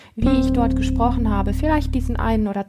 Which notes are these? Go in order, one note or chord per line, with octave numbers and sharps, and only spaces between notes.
D1 C4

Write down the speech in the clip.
wie ich dort gesprochen habe, vielleicht diesen einen oder